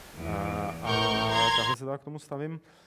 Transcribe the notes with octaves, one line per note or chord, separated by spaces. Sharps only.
E2
A1 A#4 C#6 G6
A#5 C6 G#6